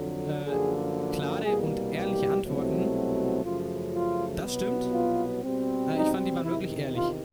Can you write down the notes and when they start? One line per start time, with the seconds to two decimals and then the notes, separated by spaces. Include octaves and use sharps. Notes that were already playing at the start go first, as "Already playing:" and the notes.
Already playing: F2 D3 F#3
0.44 F#2 D3 F3 A#3 G#4
1.43 C2 B2 G3 A#3 G#4
1.93 G4
2.43 C2 B2 F#3 A3 C4
3.43 F#2 C#3 F3 A3 F4
3.93 F4
4.43 C2 B2 F#3 B3
4.92 F4
5.42 B2 G3 C4
5.93 D#4
6.42 E2 C3 D#3 E4
6.93 F4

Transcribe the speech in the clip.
Äh, klare und ehrliche Antworten. Das stimmt. Äh, ich fand, die waren wirklich ehrlich.